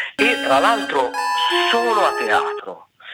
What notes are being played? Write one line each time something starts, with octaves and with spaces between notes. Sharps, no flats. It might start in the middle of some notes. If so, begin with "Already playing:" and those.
C#4 G6
B4
G#5 A5 B5
F4 A5
G#4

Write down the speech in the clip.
e tra l'altro solo a teatro.